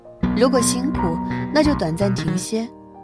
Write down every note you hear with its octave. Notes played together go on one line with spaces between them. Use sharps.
B1 F#3 B3
B2
B1
B2
B1
B2
D#3
F#3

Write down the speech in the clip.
如果辛苦，那就短暂停歇。